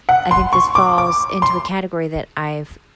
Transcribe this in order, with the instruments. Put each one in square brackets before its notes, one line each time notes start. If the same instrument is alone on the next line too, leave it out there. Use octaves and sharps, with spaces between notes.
[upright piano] F#5
C6
C#6
D6
D6
C6